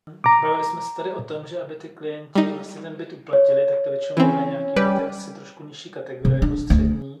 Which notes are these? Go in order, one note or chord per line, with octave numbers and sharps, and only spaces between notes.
A#5 D6
G3 D#4
C#5
E3 C4 C#4
G3 B4
C3
D4
D2